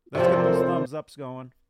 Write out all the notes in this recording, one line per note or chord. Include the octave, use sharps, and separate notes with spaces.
C3 F3 C4 D5
C5
A#4
A4
C5